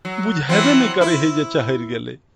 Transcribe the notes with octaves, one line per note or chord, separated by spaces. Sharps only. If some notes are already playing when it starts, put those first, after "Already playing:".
F#3
E3 F#3 C4
E4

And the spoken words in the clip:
बुझेबे नहीं करे है जे चहरि गेलै।